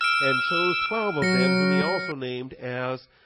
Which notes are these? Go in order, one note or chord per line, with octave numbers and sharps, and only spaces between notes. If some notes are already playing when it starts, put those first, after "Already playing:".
E6 F6 D7
F#3 A#6 C#7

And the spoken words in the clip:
and chose twelve of them, whom he also named as